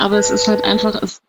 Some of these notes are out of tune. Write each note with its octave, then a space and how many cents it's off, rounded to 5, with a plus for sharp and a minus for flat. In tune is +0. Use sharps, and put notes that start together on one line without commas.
B4 +0 D#5 +0 A5 +0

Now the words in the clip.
aber es ist halt einfach, es,